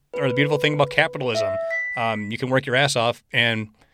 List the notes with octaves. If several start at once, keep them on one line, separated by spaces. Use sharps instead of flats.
B4
E5
B6